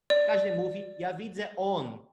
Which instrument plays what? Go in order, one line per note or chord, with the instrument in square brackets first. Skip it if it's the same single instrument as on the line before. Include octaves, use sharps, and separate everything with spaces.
[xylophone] D5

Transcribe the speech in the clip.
każdy mówi, ja widzę on.